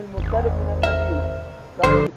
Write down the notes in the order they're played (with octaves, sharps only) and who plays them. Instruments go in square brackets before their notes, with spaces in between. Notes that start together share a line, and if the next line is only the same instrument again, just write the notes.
[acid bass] G#1 [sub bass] E2
[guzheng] A#4 [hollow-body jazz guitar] E5
[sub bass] G#1 [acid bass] G2 [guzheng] D3 F3 [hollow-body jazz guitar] C5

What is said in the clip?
المطلب من المدينة. كان في